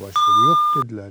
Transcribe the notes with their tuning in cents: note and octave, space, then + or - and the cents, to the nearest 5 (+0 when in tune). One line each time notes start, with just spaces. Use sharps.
D6 +45